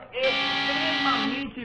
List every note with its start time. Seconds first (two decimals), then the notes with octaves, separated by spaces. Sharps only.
0.24 C#4 G4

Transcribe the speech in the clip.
extremamente